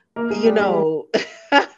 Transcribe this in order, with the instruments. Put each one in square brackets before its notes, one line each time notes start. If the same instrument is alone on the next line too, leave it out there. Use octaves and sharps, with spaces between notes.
[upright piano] A#3 A#4
G#3 G#4
G3 G4
G3 G4